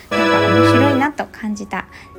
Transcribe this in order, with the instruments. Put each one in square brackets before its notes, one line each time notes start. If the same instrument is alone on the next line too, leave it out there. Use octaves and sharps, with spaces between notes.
[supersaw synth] G#2 E4 B4 D5 E6 G#6